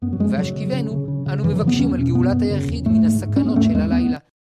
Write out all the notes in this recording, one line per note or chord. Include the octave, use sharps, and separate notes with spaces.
F#2 B3
F#3
F#2 G#3
C#3 F#3
C#3
C#3
C#3
C#3
C#3
F#2 E3
F#3
C#3
B3
E2 C#4
B2
F#2 B3
F#2
C#3
E2
G#2 A3
G#2
G#2
G#2 C#4
B3
E2 A3
E2 G#3
B3